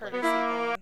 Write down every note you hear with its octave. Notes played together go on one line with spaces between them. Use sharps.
B3
A#3 E4